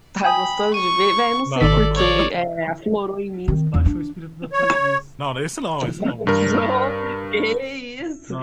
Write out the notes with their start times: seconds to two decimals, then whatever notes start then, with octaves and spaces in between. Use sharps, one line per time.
0.25 G5 G#5 B5 D#6
0.74 C#6 D#7
1.61 G#1 D#3 A4 D5 B6
1.96 C#5 D5
3.48 D#3 C4
3.74 E2 D#4
3.86 D4
4.53 C#5
6.27 G2 A#4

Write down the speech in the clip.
Tá gostando de ver? Véi, não sei Não, não tô. porque é, aflorou em mim. Baixou o espírito da flor de lis. Não, esse não, esse não. Não. Não, que isso, Não.